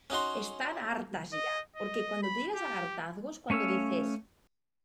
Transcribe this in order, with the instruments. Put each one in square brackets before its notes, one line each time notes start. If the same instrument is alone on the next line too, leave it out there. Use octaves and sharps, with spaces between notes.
[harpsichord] C#4 D#4 F#4 C6
[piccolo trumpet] D#5
D#5
B5
G4
[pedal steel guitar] A3 C#4 C#5 F5 E6